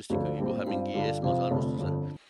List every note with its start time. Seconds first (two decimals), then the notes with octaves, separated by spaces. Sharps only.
0.10 D2 D3 F3 D4 F4
0.38 A#2 G3 C4
0.66 G2 G3 C4 F4
0.94 G2 D3 G3 D4 F4
1.22 F2 C3 F3 C4 F4
1.50 F1 F2 D3
1.78 G1 F2 D3